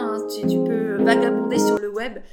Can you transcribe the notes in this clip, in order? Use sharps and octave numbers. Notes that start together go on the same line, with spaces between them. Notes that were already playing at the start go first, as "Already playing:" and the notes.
Already playing: A#3 D#4 G#4 C5
F3 G#3 C4
G#3 C4 F4 A#4
G#3 D#4 A#4